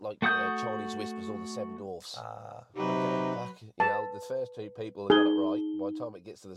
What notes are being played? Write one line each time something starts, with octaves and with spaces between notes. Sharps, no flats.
A3 F#4 F#5 D#6 G6
C3 F#3 D#4 G4 B4
B4 A5
D#4 G#4 G7